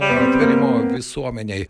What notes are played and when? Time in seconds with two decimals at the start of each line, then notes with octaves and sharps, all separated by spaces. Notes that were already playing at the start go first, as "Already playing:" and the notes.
Already playing: G3
0.09 B3
0.17 C4
0.41 A#3